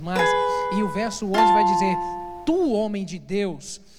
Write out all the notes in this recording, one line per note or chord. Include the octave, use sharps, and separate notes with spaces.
G#4 B4
F4 A5